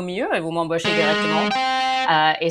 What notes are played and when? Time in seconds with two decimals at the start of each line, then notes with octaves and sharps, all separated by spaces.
0.85 G#3
1.51 C5 G5